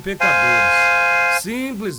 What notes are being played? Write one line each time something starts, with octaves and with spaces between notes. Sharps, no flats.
C5 F5 G#5